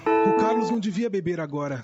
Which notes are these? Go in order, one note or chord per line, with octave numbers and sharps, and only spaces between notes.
E4 A4 A5
B3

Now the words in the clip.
o Carlos não devia beber agora.